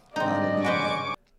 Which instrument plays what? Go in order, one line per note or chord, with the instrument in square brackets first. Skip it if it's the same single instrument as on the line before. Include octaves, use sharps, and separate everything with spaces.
[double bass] G#2 D3 [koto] C4 D#4 [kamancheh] D5 D#5
[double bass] G2 C#3 [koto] F#4 B4 C5 [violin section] G#5 C#6 D6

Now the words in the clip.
Halleluja.